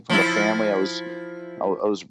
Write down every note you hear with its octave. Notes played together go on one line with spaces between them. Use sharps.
F3 E4